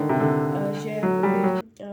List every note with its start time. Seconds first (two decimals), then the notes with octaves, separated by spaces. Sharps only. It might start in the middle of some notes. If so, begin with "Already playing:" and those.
Already playing: D3 D#3
0.09 C3
0.20 D3
1.03 F#3
1.23 G3
1.43 F#3